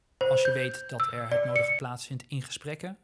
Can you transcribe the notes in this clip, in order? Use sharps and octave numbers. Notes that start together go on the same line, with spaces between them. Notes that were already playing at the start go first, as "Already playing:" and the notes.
C5
G6
E6
D5
C#7